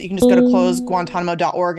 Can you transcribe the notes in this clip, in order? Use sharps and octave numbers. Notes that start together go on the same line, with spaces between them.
B3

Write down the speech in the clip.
You can just go to closeguantanamo.org.